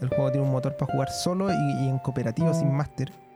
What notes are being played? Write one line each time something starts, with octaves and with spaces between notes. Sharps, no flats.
D5
F5
F5
E3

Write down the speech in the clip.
El juego tiene un motor para jugar solo y, y en cooperativo sin máster.